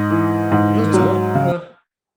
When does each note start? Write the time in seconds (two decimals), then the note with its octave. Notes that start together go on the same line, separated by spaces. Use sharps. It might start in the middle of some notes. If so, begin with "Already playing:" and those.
Already playing: G#2 D#5
0.10 E3
0.51 G#2
0.94 F#3
1.35 C#3